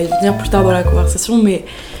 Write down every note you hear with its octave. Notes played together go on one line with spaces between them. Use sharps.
F5
A2
G1
A2
G6
D2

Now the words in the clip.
y venir plus tard dans la conversation, mais,